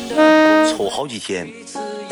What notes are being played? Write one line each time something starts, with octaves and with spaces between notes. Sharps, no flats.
D#4